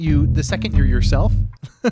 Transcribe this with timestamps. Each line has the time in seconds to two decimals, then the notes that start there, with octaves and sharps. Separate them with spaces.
0.06 E1 C#2
0.49 D2 A2
0.73 E1 G2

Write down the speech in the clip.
you the second you're yourself